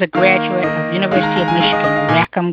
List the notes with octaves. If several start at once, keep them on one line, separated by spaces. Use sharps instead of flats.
D#3 A#3 F5
D#3 A#3 D#5
D#3 G#3 F5
A#5
A#5
G#5
D#3 G#3 F5
D#5
D#5
F5
A#2 G#5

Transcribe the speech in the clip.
a graduate of University of Michigan Rackham